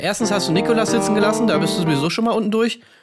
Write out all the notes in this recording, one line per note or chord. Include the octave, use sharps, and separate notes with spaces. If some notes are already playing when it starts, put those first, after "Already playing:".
C3 F3
D#3 A#3
D#3 G3
A3 A#3
G3 A3
A#3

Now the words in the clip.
Erstens hast du Nikolas sitzen gelassen, da bist du sowieso schon mal unten durch.